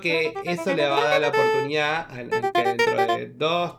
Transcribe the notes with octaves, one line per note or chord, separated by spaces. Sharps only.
D4
E4
E4
G4
F4
E4
C#4
E4
E4
A4
A#4
C#5
A#4
A4
A4
G4
F4
G4
A#4
A4
G4
F4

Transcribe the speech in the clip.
que eso le va a dar la oportunidad a, a que dentro de 2,